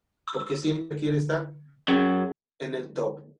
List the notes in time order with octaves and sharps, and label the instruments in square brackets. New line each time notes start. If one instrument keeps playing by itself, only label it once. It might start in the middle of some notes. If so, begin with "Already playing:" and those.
[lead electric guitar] F#2 F#3 [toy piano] C#4 G#4